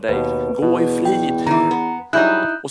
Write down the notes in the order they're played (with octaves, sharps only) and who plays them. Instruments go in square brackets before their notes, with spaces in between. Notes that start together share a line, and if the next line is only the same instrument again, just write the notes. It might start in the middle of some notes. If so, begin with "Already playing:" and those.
[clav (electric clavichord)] D#2 B2 [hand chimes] B4
[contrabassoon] E2 [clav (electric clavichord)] B2
[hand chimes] G5
[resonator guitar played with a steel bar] D#3 E3 [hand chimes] A#5
[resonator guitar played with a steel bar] B3
[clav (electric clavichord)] F#3 G3 G#4 [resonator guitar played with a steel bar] D#4 E4 [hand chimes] F#6 G6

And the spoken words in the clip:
dig, gå i frid. Och